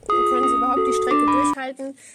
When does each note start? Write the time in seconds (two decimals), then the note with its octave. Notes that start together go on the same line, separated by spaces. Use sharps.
0.09 F4 G#4 D#6
0.43 C#4 D#6
0.77 F#4 A4
1.11 D4 D6
1.28 B5